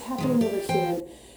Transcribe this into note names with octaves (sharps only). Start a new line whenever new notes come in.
A#2 D#3 G#3
G4 D5
E3 C5 G5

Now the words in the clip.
happening over here, and